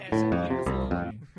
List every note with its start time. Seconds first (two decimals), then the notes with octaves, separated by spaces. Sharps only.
0.12 A2
0.32 F2
0.50 C3
0.66 C2
0.91 F2